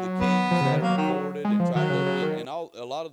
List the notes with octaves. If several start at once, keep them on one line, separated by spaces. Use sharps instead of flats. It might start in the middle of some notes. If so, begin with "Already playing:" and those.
Already playing: F#3
B3
F3
C#3
D#3
F#3 A#3
D#3
G#3
F3
D#3 F#3
C#3
C#3
D#3